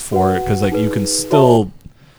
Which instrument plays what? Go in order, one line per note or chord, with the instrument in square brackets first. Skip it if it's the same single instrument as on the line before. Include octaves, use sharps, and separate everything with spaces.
[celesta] F#4 B4 F#5
D#4 G#4 B4
F#4 A4 C#5 E5 A5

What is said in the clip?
for it because like you can still